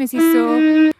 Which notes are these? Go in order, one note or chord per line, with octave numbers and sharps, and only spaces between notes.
E4
D#4